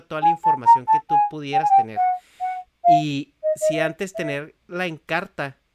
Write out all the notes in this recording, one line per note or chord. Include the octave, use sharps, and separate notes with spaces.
G#5
A5
A#5
A5
G#5
G5
G#5
G5
F#5
F#5
F5
D#5
D#5
E5
E5